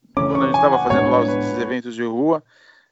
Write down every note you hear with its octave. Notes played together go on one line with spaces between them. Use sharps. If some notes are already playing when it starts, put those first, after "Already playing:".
C#3 E3 A3 C#4 D6
C#6
G#5
F#5
A2 G#3 B3 D4 C#5
B4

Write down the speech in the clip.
quando a gente estava fazendo lá esses eventos de rua,